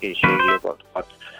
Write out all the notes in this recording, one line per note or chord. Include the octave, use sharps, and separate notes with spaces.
D#3 F#3 A#3 C#4 B4
C5
E5